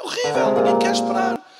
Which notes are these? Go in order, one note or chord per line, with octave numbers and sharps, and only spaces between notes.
D3
C3
G#3
A#2
A#3